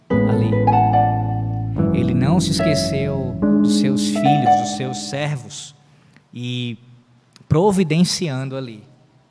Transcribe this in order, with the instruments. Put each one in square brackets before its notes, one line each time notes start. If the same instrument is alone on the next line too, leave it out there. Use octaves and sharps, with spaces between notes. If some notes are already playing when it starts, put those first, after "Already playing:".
[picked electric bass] A1 A2 G#3 B3 [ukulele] B4
[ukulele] A4
B4
G#5
F#5 A5
D5 F#5
[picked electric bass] G#1 F#2 E3
[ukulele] C#5 E5
[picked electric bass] G#2 G#3 D4
[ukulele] E5
D5 F#5
D5 F#5